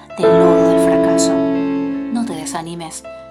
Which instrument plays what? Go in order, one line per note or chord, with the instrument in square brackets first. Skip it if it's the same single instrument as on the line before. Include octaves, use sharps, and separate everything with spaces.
[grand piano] F3 A4 [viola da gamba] C#4 [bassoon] E4